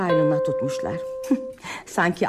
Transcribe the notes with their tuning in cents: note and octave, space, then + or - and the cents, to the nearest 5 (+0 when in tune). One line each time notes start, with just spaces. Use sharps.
C5 -5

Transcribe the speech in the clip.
aylığına tutmuşlar. Sanki